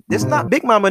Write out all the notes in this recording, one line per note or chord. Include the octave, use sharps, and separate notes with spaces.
G#2
C3
A#2